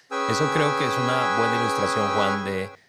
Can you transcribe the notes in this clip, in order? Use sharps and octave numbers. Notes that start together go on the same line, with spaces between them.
C#4 G#4 B4 G5 G#5 E6